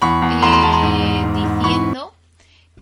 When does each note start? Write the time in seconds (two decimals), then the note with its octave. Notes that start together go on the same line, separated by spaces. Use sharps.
0.02 E2 B5 C#6
0.22 E2
0.42 E2 A#5 C6
0.48 B5
0.52 A#5 C6
0.62 E2 A5 B5
0.72 A#5 C6
0.82 G#2
1.04 G#2
1.24 G#2
1.44 G#2
1.64 E3 B5 C#6